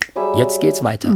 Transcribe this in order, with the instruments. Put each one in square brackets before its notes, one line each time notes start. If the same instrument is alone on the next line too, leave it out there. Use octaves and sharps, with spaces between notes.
[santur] F#3 G3 G#4 E5